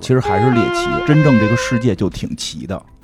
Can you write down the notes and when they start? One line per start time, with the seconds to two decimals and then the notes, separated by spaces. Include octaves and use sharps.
0.24 G#4
0.55 F4
1.15 C5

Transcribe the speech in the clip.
其实还是猎奇，真正这个世界就挺奇的。